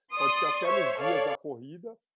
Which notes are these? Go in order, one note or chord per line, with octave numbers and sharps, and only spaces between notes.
D5 C6 D#6
C5 C#5 E5 C#6
A4 C#5 D5 F5